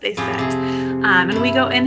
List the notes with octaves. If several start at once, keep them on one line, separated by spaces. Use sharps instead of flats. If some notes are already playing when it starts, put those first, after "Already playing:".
F2 A2 F3 G4 G#4
C3 G#4
G2 E4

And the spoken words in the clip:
they set. Um, and we go in